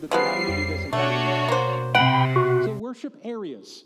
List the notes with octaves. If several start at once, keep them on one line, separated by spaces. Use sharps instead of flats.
C#3 F3 G3 B3 C7
F2
B2 A3 D4 F#4 C#5
A#3 C5
C3 F#5 G5 B5
B2 F#4